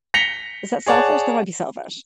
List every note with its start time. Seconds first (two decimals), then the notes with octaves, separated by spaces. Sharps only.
0.14 A#6 B6 C#7 F7 G7
0.86 G#4 C#5 D5 F#5 A5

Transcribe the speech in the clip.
is that selfish? That might be selfish.